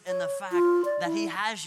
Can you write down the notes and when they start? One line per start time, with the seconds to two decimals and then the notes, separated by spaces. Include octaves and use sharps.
0.07 C#5
0.52 F4
0.85 D5
1.05 E4